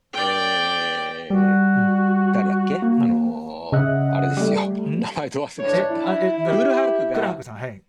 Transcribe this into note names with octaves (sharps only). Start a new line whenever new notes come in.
D5 G5
G3 F#4
A#3
C#3 D#5 E5 F#5
G3 A3
A2 E3 D4 C#5
E4
G4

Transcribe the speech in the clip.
えーうん。誰だっけ、うん。あのーあれですよ、ん？名前ど忘れしちゃっえた。あえだクールハークが、クラークさんはい。